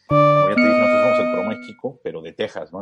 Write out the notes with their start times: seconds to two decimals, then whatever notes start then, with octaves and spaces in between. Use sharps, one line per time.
0.11 D3 D5
0.57 B3 D#5 F6 C#7